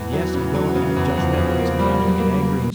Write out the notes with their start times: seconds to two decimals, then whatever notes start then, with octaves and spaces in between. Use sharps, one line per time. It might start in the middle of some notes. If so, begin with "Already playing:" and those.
Already playing: E2 E3
0.13 F#3
0.34 C#3
0.55 F#3
0.75 C#3
0.96 E2
1.16 E2 F3
1.37 E2
1.58 A#3
1.79 G3
2.00 F#3 A#3
2.20 A#3
2.42 A#3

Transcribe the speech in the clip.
And yes, I know that I'm judgmental, and sometimes I get angry, and